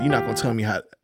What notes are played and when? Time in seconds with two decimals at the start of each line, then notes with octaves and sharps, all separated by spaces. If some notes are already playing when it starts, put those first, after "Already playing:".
Already playing: D#2 D#3 F4
0.10 G4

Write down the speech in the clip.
You're not gonna tell me how